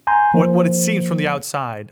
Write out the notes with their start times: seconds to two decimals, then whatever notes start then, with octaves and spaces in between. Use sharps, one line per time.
0.07 G#5 A#5 C6 G6
0.34 F3 A#3 C5